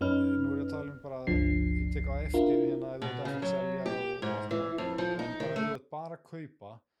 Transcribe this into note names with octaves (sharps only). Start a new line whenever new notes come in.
F#2 C#4 D#4 B4 F6
G1 C#2 F3 D4 C7
D4 E4 F4 A#4
B2
C#3
F#3
G4
G#2
E3
F2
F3
D#4
D#3
A3